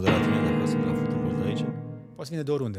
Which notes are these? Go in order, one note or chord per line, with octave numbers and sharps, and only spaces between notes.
A#2 D3 D#3 G#3 A#3 B3